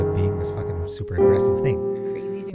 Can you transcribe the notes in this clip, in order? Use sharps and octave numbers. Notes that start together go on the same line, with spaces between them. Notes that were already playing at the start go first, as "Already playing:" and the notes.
Already playing: F#1 F#2 D#3 G#4
A#2 G3 C4 G4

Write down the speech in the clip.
up being this fucking super aggressive thing. crazy thing.